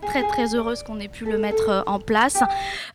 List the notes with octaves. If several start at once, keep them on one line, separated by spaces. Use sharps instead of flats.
G#4
G#4
D5
A4
A4
G4